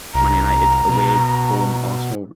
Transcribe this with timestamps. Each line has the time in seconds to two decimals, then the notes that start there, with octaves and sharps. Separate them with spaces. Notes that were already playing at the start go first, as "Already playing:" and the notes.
0.15 C2 A#5
0.89 B2